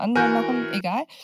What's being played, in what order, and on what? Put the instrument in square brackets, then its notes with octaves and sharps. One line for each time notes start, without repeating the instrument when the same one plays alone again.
[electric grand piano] E3 F#4 A#4 [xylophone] G#5 F#6 G6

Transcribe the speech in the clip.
andere machen. Egal.